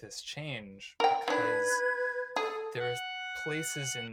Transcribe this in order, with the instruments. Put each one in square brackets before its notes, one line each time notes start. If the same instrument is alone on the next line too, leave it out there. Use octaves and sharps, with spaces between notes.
[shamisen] A#4 G5
[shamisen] D#3 D4 [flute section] B4 G#6
[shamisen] G#4 [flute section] A4 A5 D#6
[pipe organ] F#5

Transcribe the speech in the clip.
this change because there places in